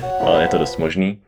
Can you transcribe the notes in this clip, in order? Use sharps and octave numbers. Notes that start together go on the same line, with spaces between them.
F#4 C#5 F#5
F3 E4 A#4
B4